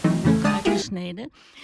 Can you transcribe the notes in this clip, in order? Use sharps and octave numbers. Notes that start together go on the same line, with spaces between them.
C3 E3 F#3 A3 D#4
F2 C#3 E3 A3 C#4
D3 G#3 D5 A5 D#6
G#3 A#3 E4 F4 G4 G#4